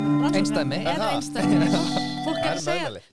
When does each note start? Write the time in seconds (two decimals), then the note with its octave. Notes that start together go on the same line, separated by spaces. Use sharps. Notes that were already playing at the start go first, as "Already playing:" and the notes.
Already playing: D3 A3 D4 G5
1.41 D3 F#3 B3 D4 F#5
1.67 F#5
1.92 F#5
2.18 F#5
2.28 E5
2.38 F#5